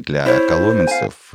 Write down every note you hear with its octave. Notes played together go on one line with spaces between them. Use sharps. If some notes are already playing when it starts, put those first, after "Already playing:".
E4 C5 C#5
F5 G#5